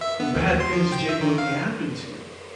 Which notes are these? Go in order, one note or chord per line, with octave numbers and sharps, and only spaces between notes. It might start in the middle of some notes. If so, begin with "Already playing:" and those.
E5
B3
D2
D#2
C6
F3
G5
E5
D#3
F5